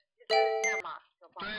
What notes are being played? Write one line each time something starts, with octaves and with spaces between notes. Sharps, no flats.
A4 E5 G5
C7